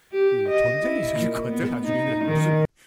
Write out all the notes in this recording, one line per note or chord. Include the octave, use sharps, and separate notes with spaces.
G4
D#5
E4
A#2
B3
D#4
D#3